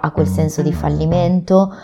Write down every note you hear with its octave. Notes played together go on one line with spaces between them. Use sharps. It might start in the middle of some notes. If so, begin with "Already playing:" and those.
F#2
F3
D2
F1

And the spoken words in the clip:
a quel senso di fallimento,